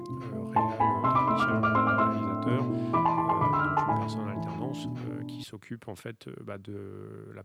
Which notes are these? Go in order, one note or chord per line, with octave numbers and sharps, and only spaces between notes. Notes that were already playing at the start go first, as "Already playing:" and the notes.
Already playing: F4 C6
C3
A3
A2 A5 C6
B3 G#5 B5
C3 C6 E6
B5 D6
A3 C6 E6
D6 F6
A2
D6 F6
C4 C6 E6
D6 F6
A2 C6 E6
D4
B2
E4
E3 B5 D6
A5 C6
E4 A5 C6
A5 C6
D3 B5 D6
C6 E6
F6
D4 C6 E6
A5 C6
A2 G#5 B5
A3
E3
D4
B2
D4